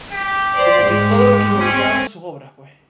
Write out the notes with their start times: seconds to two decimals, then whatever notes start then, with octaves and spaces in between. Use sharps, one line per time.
0.13 G4
0.56 C5 D5
0.86 G#2 G#3
1.60 C4 C#4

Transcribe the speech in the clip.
como que todo lo que involucraba en sus obras, pues.